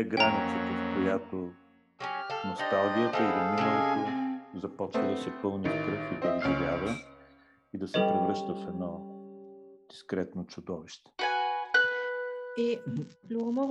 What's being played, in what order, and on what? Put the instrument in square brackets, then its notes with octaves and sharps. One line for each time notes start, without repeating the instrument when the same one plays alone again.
[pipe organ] F2 F#3 [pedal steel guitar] A#3 C#4 [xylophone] G5 A#5
[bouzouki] F#3 C4 C#4 [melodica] G4 [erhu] F6
[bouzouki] A4 F5
[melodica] D4 G4 C5 [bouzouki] D#4 [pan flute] D5 [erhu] D#5
[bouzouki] E3 G#3 B3 [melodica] G#4 A4 F5 [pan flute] C5
[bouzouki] C3 D#3 G#3 [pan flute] C#4 [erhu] G#5
[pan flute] C4
[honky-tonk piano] A3 B3 C4
A1 D#3
C4 D#5 E5
C#2 C#4 F6 C7
[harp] G3 C#4 [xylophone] A4 B4 D#5
[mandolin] F#4 B4 G#5
B4 F#6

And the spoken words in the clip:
е границата, в която носталгията или миналото започва да се пълни в кръв и да оживява и да се превръща в едно чудовище. Et roman